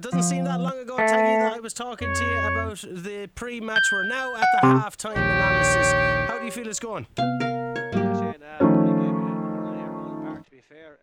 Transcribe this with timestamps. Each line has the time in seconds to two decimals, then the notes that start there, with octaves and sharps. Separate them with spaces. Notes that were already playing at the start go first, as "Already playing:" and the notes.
0.12 F3
0.98 A3
2.01 F2 C#5
3.76 G6
4.42 F#5
4.63 C3
5.16 A#1 D#2 G4 C#5
7.18 C3 B3 F5
7.40 A#4 F5
7.76 C#5
7.92 G#2 F#3 G3 A#3 G4
8.60 D#3 F3 A3 C#4